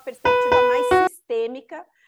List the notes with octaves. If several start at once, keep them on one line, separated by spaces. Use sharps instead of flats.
B4
B4
F#4